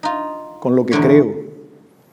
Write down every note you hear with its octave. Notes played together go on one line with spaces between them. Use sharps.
D#4 F4
E2 G#2 D3 C#5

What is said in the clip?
con lo que creo.